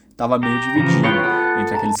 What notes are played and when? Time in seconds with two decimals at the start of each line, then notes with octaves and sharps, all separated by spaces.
0.43 G4 A#5
0.76 C#3 E3 F3
1.04 B3 F4 B4 C#5 G5
1.23 F4 A4 F#5
1.74 A5 A#5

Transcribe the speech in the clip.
estava meio dividido entre aqueles